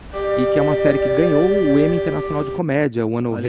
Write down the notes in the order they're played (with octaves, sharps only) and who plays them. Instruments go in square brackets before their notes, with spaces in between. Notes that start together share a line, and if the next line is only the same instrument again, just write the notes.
[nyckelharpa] G4 [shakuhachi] D5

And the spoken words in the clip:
e que é uma série que ganhou o Emmy Internacional de Comédia o ano Olha